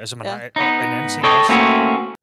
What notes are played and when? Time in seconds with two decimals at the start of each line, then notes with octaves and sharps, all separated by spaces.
0.56 B3 D#4
1.23 A4 C#5 D#5 G5
1.49 A3 A#3 C4 C#4 E4 F#4